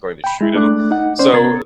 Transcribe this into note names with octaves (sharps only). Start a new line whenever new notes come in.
G5 B5
G#3 E4
A3 D4 D6 F#6
D#4 F#5
C#4 C5 D5
C3 B3 A#4 A#5 G#6 A6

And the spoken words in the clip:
going to shoot him so